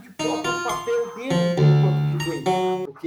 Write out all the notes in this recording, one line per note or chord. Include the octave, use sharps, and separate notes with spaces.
D#4
F4
C6
F3
D2
A#5
F#3